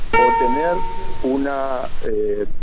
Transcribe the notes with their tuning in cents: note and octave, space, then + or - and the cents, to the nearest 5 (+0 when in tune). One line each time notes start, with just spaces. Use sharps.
A#4 -30